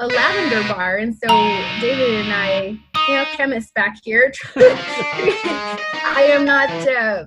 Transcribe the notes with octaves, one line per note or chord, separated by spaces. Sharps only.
B4 D#5
F#3 D#4 A#5
D#4 D#6
C2
F3
D4
D#3
A4
G#3
D#5
D#4
D#4
A5
E3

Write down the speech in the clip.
a, lavender bar, and so David and I you know chemist back here. I am not uh,